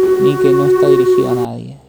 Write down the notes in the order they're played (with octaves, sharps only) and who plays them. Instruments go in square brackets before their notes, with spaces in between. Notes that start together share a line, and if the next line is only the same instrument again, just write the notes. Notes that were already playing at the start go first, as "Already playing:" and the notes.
Already playing: [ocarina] F#4